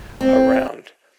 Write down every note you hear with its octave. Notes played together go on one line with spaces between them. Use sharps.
C4